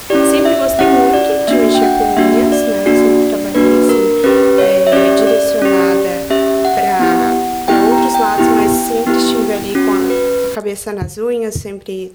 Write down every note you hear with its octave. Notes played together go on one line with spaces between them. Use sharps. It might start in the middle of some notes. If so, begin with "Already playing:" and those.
C#4 E4 G4 D5
E5
C#4 E4 G4 F#5
D5
A#3 D4 F#4 E5
G5
F#5
A#3 D4 F#4 E5
D5
A#3 D4 F#4
A#3 D4 F#4 B4
A#4
C#4 G4 B4
C#5
E5
C#4 G4 D5
D5
C#4 G4
C#4 G4 E5
F#5
B3 E4 G4
B3 E4 G4 G5
A#5
G5
B3 E4 G4
B3 E4 G4
C#4 F#4
B4